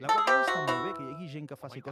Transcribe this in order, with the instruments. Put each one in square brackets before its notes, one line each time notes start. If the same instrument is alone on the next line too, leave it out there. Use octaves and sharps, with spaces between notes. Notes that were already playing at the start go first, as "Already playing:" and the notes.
[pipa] A4
G#4
C3 G4
C3 F#4
E3 F#4